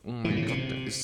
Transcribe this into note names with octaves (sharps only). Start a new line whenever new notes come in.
E3
A#2
C#3
A2
C3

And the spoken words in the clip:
Oh mein Gott, der ist